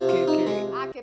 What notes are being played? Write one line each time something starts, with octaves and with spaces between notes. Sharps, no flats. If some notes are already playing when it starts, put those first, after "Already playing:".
Already playing: C3 F3
F4
D#4
G#3